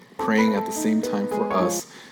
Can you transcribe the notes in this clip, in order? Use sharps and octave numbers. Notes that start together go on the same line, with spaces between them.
C4 A4 A5
B4 B5
A3
A4 A5
D#4
B3
G#3 G#4 G#5
C#5 C#6
F3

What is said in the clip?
praying at the same time for us